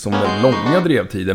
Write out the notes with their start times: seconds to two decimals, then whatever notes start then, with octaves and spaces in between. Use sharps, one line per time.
0.12 A#3 B3 C#4 G#4 C#5
0.24 G#3 F#4 C6 G6 C7
0.52 D#4 B4 C#6
0.66 D4 F#4